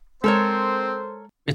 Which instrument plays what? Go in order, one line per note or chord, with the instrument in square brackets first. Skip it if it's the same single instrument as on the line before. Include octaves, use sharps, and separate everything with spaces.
[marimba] G#3 [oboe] C4 [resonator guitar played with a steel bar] A4 A#4 C#5 [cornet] C5